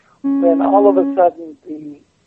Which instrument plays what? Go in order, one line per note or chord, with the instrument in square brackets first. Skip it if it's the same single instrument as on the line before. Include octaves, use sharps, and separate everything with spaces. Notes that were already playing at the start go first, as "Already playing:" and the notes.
[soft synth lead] C#4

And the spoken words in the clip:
when all of a sudden the